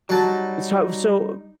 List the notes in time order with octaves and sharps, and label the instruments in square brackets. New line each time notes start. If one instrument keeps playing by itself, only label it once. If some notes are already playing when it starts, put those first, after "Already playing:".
[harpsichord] F#3 A5 [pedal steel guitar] G3 D#4